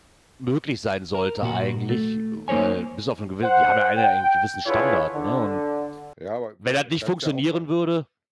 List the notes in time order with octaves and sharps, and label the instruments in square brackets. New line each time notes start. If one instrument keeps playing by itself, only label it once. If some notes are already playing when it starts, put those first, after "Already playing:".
[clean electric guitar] A#4
A#2 F#4
A3
A#3 D#4 C5 C#5 G#5
[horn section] C5 F#5
G5
D3 E4 F4 G#4 B4 C#5
D3